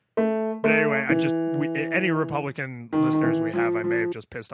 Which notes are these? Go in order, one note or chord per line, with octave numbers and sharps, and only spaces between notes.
A3
A3
E3
D#3
D#3
E3
F3
F3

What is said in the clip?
But anyway, I just we, any Republican listeners we have, I may have just pissed